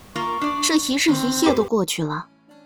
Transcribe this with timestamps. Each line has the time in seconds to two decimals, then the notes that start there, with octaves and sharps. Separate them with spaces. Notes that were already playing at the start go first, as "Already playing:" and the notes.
0.15 A#3 F4 A#4 C#6
0.41 D4 D5
1.08 D3 D#3 C4
1.46 G4 B4 C5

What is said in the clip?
这一日一夜都过去了，